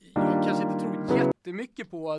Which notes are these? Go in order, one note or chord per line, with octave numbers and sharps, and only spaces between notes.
D#3 G3 A#3 D4 F4
C#3 F#3 B3 E4